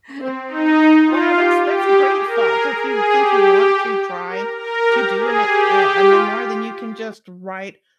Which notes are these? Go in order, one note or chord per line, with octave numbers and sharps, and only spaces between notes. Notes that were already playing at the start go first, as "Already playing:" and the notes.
C4
D#4
D#4
F4
G4
G4
G#4
A#4
G#4
G#4
G4
A#4
A#4
G4
G#4
G4
F4